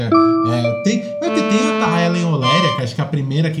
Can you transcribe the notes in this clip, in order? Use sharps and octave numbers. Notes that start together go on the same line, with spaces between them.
E4 D6
D5
A3
D5 C6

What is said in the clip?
É, é, tem, tem- tem a, Ellen Oléria, que acho que é a primeira que